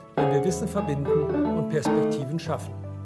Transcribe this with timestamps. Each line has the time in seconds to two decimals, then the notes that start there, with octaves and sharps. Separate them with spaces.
0.17 C#4 G#4 C5 F#5
0.78 G#3
1.05 G3 A4
1.29 D4 F#4
1.45 A3
1.85 D#3 A3 A#3 D#4